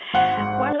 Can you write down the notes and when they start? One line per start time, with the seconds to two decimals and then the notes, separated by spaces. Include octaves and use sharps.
0.14 G#1 F#5
0.37 G#2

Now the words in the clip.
Well,